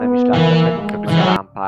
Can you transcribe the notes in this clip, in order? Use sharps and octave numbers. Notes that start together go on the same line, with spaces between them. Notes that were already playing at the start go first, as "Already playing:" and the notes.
Already playing: B3
E3 A#3
G#3
E3
F#3